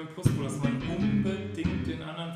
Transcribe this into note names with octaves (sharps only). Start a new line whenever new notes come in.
A#2 D3 G3 G#3
C3 A#3 C4
E1 F#2 A#2 D#3
C2 G2 C3 A3
G2 G#3
E2 G2 C3 B3